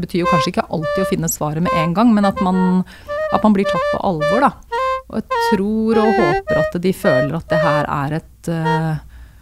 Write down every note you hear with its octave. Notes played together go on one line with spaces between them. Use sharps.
C5
D5
C5
D5
C5
A#4
D5
D#5
D5
D5
C5
D5
D5
A#4
C5
C5
A#4
G#4
G4
F4
G4
D#5
D#5
D#5
D5
A#4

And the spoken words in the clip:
betyr jo kanskje ikke alltid å finne svaret med en gang, men at man at man blir tatt på alvor. Da. Og jeg tror og håper at de føler at det her er et, eh,